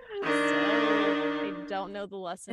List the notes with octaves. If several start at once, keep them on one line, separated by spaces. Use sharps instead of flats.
D#3 D4